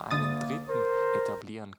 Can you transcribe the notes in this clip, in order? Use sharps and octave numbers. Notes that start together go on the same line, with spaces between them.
D2 D3 A#3 D#6 A6
A#4 C5